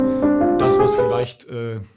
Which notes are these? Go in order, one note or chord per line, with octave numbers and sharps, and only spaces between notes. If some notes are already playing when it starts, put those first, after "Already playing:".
Already playing: C4 D4
D4
F4
G4
G#4
B4